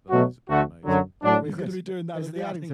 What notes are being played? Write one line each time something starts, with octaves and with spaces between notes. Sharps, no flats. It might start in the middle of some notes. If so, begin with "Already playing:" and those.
B2 F#3 A3 F#4
D2 D3 A3 F#4
F#2 D3 F#3
A2 F#3 D4